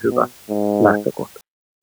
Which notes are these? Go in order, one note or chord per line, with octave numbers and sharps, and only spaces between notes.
B2
G#2